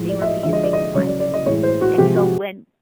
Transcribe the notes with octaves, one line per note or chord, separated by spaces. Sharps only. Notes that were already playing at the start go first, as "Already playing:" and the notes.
Already playing: A2 F3 G#3
D5
E5
D#5
D3 F3 G#3 E5
D#5
D5
D#5
C#3 F#3 C#5
D5
D5
D#5
A2 E3 G#3 C#5
C5
F#4
C3 F3 G#3 G4
F#4